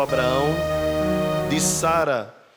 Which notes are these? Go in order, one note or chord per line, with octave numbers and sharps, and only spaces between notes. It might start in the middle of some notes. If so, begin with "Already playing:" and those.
D#2 D#5
D#2
D#3
F#3
D#2
D#2